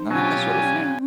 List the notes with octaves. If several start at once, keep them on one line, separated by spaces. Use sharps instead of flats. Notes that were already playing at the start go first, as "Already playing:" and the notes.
B2 F#3 C#4 F4 G4 G#5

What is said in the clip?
7箇所ですね。